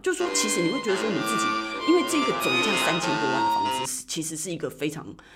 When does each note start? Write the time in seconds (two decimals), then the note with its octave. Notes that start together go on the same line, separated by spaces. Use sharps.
0.20 A2
0.26 G2 C6
0.88 A#2
0.95 A2
1.03 G2
1.10 A2
1.18 D6
1.73 G2
1.80 F2 C6
1.90 G2
2.00 A2
2.10 C3 D6
2.21 C3
2.31 A#2
2.41 A2 D#6
2.52 F3
2.62 D3
2.72 C3
2.82 A#2
3.02 A2 A5
3.34 A#5
3.65 C3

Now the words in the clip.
就是说，其实你会觉得说你自己，因为这个总价三千多万的房子是，其实是一个非常，